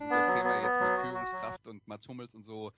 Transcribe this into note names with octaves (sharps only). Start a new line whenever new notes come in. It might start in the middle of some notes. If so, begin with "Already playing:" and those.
Already playing: D4
B3
F#3
B3
B3
F#3
F#4
F#4
F#3